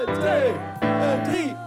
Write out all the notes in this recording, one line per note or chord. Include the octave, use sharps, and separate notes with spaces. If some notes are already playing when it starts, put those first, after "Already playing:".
G2 E3 G3
A2 E3 A3 D4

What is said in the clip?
en twee, en drie,